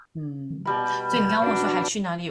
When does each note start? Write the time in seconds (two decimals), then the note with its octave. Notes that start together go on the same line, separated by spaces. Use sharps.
0.65 B2 G3 B5
1.42 D4 F#4 B5 D6